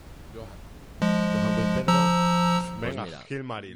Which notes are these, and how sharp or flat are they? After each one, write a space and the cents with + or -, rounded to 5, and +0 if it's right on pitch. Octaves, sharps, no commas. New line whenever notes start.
F3 +0 G#3 +0
F3 +0 A#5 +0 E6 +0